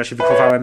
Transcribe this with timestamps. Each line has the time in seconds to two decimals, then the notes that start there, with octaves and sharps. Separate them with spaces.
0.20 B4 E5
0.30 C#5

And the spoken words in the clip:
ja się wychowałem